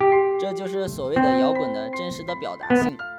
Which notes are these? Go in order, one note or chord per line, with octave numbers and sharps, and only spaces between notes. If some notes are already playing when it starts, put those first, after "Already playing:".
G4
C4
B3